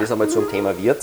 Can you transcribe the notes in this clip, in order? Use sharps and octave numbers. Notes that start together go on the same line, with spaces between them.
D#4
F4
G#4
A#4